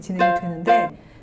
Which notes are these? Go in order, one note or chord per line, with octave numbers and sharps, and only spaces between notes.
F4 C5 F5
F4 C5 F5